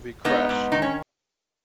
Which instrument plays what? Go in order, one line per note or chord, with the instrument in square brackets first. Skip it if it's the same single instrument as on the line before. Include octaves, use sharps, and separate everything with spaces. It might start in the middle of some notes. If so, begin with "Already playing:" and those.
[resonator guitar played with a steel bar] G#2 B3 D#4
G#2
D#3 D#4
C#4